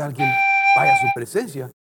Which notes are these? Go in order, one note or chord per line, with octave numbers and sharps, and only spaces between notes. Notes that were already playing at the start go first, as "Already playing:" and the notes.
G5